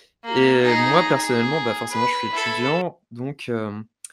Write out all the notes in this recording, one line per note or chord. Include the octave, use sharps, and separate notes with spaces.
A#3
D#4 G#4
G#4
B4
E4 A4